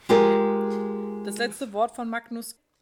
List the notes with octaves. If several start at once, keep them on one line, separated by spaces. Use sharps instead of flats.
G#3 F4 G4 G#4 A#4